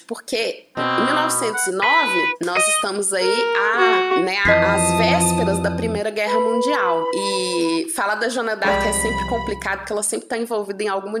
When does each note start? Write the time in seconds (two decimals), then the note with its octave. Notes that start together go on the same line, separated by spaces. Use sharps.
0.77 B2 C4
1.54 F#5
1.84 B4
2.57 D#5
3.21 A#4
3.76 F#4
4.45 F2 E3 F3 D#5 A5 D#6 B6 C7
6.27 B4 B5
8.64 C2 F3 G#3 G4 D5 B5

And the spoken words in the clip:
Porque em 1909, nós estamos aí a, né, às vésperas da Primeira Guerra Mundial. E falar da Joana d'Arc é sempre complicado, porque ela sempre está envolvida em alguma